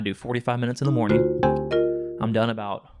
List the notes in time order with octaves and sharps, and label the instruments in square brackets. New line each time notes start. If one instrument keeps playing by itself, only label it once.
[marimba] D#4
[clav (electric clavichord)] D2 [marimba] F4 F#4 C5
[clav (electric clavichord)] D2 C4 G#5 [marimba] G4
[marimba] F4 A#4 D#5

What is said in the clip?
do 45 minutes in the morning i'm done about